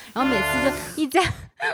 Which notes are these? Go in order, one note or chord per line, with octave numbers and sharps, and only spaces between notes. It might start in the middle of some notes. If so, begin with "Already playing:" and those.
D2 D4 F4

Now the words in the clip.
然后每次就一夹，